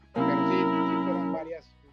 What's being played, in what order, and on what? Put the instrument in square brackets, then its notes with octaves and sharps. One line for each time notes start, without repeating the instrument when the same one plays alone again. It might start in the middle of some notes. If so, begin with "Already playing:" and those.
[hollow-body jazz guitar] C3 A#3 [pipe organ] F#3 C#4 [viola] E4 A#4